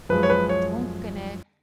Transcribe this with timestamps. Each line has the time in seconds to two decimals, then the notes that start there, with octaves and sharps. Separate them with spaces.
0.09 F#2 F3 G#3 B4
0.23 C#5
0.30 B4
0.49 C#5